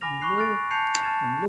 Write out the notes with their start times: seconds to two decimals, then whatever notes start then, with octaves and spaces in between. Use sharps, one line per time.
0.01 G#5 B5 D6 F6 A#6 F7
0.21 B5 C#6 D6 F#6 C7
0.38 F6 F#6 A6 D7
0.71 A5 G6 C7 C#7 F7
1.03 A5 F6 G#6 A6 E7